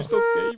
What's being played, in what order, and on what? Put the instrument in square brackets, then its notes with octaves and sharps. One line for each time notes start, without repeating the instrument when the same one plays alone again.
[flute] A#4